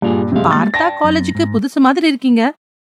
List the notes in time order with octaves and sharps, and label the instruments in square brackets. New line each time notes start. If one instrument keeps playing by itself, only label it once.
[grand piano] G2 A#2 [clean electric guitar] G3 F4 G#4
[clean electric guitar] F#2 F5 [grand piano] C3 G#3
[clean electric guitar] G3 G#3 A#3 [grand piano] A6
[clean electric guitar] D5 G5 A5 [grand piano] A#6
[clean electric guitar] F#2
G#2